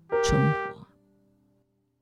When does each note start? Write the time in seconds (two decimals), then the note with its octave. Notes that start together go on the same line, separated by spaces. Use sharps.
0.12 G4 A#4